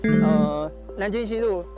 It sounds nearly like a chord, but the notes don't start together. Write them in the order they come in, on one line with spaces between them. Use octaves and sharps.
A3 D#3 G3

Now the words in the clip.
呃，南京西路。